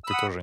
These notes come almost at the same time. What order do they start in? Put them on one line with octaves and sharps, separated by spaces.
E6 B5 D#6 F#5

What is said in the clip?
Ты тоже